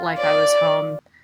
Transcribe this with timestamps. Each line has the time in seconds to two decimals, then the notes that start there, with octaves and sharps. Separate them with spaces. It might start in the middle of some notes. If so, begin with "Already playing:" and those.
Already playing: F4
0.18 D5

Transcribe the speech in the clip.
like I was home,